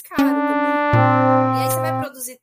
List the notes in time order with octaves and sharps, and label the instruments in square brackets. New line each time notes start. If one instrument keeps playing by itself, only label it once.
[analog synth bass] C#4 [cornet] D4
[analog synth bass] A#2 [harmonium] C4